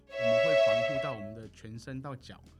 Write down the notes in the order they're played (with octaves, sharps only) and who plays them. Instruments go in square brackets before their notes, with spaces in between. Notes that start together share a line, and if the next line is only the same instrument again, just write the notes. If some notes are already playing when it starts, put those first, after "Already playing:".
[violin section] C#5 E5